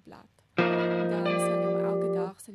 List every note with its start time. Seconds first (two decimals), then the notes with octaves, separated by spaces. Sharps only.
0.58 G#2 F3 A#3 D#4
1.25 G4 D5